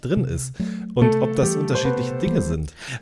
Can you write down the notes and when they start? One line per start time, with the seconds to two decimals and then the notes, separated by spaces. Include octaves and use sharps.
0.17 C3
0.59 F#3 A3
1.01 C3 A3 A4
1.42 E3 G3 G4
1.75 C5
1.85 C3 B3 B4
2.27 E3 G3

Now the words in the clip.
drin ist. Und ob das unterschiedliche Dinge sind.